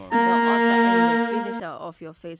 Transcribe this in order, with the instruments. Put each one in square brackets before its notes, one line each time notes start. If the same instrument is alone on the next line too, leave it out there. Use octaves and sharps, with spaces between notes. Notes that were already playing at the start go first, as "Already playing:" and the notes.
[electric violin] A#3 [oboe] A#5